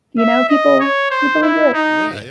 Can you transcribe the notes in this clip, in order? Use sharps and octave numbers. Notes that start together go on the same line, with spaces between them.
E5
D#5
C#5
C5
E4
D#4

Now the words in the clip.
You know, people people enjoy it. Yeah, yeah.